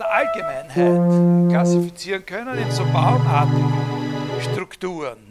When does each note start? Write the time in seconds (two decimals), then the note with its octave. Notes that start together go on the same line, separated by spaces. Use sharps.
0.04 E5
0.76 F3
2.50 B2 D3 D4 G#4 B5